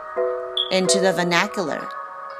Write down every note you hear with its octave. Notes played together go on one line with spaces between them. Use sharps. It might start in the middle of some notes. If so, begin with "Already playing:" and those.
F#4 B4 E5
F#4 B4 E5